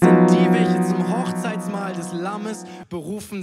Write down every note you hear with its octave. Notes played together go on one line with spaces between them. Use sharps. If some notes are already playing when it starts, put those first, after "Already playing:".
F3 F#3 B3 D#4